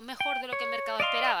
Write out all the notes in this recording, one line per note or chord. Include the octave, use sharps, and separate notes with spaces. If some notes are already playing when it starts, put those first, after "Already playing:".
G5
C#5
D5 D#5 F5 C6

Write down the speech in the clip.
mejor de lo que el mercado esperaba.